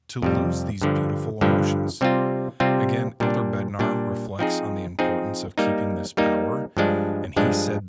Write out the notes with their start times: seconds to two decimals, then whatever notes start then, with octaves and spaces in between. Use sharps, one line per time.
0.22 F2 C3 G3
0.81 G2 D3 F3
1.41 G2 D3 F3
2.01 C3 G3 C4 F4
2.60 C3 G3 C4 F4
3.20 A#2 G3 D4
3.79 A#2 G3 D4
4.39 F3 C4 D#4 G#4
4.99 F3 C4 D#4 G#4
5.58 G3 A#3 D#4
6.17 G3 A#3 D#4
6.77 G2 F3 G#3 D4
7.36 G2 F3 G#3 D4